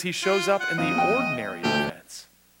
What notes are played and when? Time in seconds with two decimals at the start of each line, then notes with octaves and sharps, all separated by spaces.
0.23 F4
0.60 F#5
0.78 F2 D#5
0.94 E2 G5
1.63 D2 A3 G4